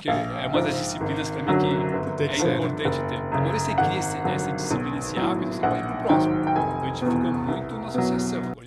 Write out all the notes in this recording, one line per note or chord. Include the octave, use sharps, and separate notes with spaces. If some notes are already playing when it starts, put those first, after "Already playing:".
A#1 F5
G#2 F3
G#1
F#2 D3 F#3
G1
G2 D3 F3
F#1
F#2 C#3
G#1 F#5
G2 D3 F#3
B1
A2 F#3
A#1 F#5
G#2 D#3 F#3 G5
G5
F1 G#5
E2 B2
C2
B2 F#3